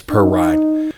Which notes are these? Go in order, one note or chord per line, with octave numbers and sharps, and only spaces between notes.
D#4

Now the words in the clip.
per ride.